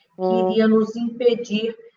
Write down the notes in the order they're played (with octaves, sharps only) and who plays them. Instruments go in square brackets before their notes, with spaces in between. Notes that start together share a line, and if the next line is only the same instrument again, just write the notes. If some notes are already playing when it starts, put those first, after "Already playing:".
[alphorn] F#3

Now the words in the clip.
que iria nos impedir